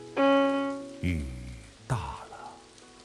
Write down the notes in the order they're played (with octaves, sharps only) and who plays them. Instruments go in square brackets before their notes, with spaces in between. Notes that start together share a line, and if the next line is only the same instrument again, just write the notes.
[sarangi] C#4